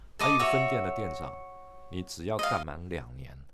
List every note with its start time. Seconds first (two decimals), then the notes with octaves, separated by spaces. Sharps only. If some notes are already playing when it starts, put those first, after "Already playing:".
0.19 A4 D#5 D6
0.39 F#4 C#5 E5
2.39 D#5 F5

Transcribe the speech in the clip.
啊，一个分店的店长，你只要干满两年